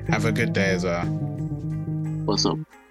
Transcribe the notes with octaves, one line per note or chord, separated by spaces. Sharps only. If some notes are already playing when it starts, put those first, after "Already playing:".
Already playing: G#1
E3
D#3
G#2
E3
F#3
G#1 F3
G#2 D#3
D3
G#1 D#3
D3
D#3
G#2
D#3
G#1